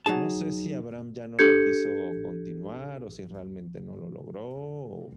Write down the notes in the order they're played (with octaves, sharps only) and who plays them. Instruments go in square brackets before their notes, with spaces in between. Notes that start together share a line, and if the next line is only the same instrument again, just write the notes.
[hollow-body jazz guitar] F#3 D#4 G#4 A5
[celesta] D4 G4 A4 G6 G#6 C#7